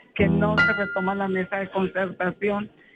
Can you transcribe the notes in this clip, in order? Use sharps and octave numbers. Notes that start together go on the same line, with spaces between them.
E2
F6 B6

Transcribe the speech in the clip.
que no se retoma la mesa de concertación